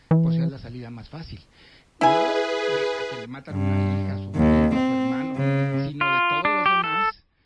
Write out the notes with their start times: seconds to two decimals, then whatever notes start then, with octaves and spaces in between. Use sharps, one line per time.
0.11 E3
2.01 E4 G#4 B4 G#5
3.51 G2
4.36 D#2
4.75 C4
5.36 C#3
6.01 F4
6.45 D4
6.66 G4
6.84 A4